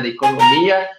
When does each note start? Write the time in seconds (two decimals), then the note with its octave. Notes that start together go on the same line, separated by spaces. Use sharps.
0.23 G#5
0.40 A#5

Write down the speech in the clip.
da economia